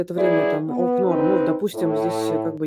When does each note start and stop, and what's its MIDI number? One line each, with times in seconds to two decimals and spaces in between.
0.16 0.56 54
0.16 0.56 59
0.16 0.56 64
0.16 0.56 68
0.16 0.56 74
0.68 1.01 59
1.06 1.54 60
1.06 1.54 63
1.06 1.54 71
1.74 2.53 45